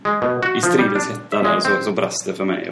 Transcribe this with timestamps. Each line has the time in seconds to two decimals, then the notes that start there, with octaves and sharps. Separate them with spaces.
0.05 G#3
0.22 B2
0.43 F#4
0.63 F3
0.79 G3
0.95 D4
1.32 E5
1.45 G#3
1.65 C4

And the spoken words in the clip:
I stridens hetta där så, så brast det för mig.